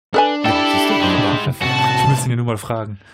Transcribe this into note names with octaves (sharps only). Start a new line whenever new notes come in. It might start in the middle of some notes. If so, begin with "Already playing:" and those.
D4 A4 B4 G#5
E4 G4 A4 G5
G#3 C5
A2 C3 F#4 A5